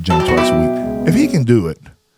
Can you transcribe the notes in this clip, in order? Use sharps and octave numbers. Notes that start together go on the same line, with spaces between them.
F#3 A4
G4
B3 F#4
E4 G4
B3
B2
C#2
B3
C#4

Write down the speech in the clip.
gym twice a week. If he can do it,